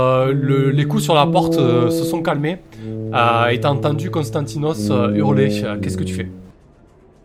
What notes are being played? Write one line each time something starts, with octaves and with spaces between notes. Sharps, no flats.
D3
E3
A2
G#2
F#2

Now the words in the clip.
le- les coups sur la porte se sont calmés. Et t'as entendu Constantinos hurler. Qu'est-ce que tu fais?